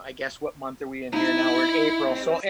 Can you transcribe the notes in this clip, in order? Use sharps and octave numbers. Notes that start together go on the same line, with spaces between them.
D#4 E4
C4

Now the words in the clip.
I guess what month are we in here now? We're in April. so